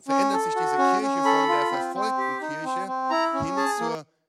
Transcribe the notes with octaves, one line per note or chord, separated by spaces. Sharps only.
C#4
A4
F#4
C#4
C#4
A4 B5
F4
C4
C4
G4
D#4
C4
C4
E4 A#5
C#4
G#4 A5
A#3